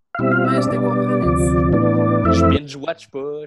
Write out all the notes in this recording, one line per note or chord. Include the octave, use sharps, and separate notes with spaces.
F5
B2 G3 C4 E4 E5
F4 F5
E4 E5
D4 D5
B2 G3 B3 D4
D2 C3 F3
A2 E3 B3 D4 D5
F2 E3 A3 C4 E4 E5
D5
E4 E5